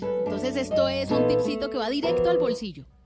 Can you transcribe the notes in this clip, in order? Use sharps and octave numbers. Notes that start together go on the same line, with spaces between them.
C#4 A4 B4
F#2 A3 D4
F#2 D#5
A#2 E3 B3 D#4 F4 A4
A3
E3 F3 B3 F4 F#4 A#4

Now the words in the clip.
Entonces esto es un tipcito que va directo al bolsillo,